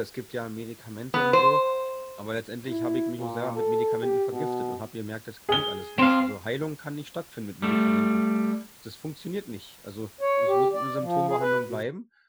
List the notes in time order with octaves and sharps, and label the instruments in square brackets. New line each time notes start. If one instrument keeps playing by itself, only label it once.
[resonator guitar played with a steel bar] B3
C5
[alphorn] E4
A#2
A4
G4
B2
[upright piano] G#4 G7
[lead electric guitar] C4 F5
[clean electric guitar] G3 A3
[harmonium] C#5
G4
D5
F3
G#4
B4
B2